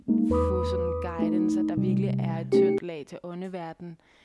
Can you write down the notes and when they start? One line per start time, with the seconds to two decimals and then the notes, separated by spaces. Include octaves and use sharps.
0.08 G#3 A#3 D#4
0.30 E2 B4 B5 D6 D#6
1.19 A3 D#4
1.77 C3 G3
2.52 A3 C#4 D#4 G4 C#7